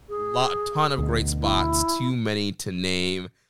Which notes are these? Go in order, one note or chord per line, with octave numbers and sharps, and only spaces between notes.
G#4
D2 B2
E4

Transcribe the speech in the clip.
lot ton of great spots, too many to name.